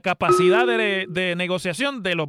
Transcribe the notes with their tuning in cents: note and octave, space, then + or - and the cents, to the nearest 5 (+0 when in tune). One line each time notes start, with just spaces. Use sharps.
F#4 -30